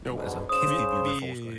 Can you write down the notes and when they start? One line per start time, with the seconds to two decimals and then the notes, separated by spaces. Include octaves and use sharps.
0.14 G#2 B2 D3
0.49 C#3 C5 D#6 E7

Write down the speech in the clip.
Jo. Altså, kæft, vi er vilde med forskere.